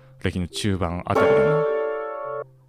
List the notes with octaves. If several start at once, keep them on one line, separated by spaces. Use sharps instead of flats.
A4 C#5 D5 F5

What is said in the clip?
歴の中盤あたりでの